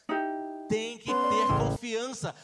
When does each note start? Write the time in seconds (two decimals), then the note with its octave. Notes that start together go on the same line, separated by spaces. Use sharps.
0.09 D#4 E4 G4
1.08 B3 C#4 C6
1.23 D5
1.49 A1 C#3 E4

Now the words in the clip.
tem que ter confiança.